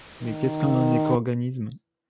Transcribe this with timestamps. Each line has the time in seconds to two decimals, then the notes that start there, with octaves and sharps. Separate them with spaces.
0.21 D#3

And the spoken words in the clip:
Mais qu'est-ce qu'un éco-organisme?